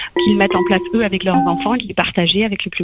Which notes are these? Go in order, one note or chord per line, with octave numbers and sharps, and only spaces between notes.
F4
F#4
F4
C#4